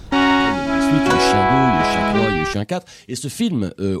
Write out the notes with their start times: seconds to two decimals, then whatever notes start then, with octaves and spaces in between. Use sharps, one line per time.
0.12 C#4 F#4 A#5
0.67 E4 G#5
1.06 F#4 B4
1.80 G#3
2.13 G4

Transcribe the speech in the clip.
Alors après, il y a eu les suites, il y a eu Chien 2, il y a eu Chien 3, il y a eu Chien 4, et ce film, euh,